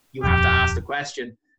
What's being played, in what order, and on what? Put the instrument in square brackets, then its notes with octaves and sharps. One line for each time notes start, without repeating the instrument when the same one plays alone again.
[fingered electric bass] D#1 F2 [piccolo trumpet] G4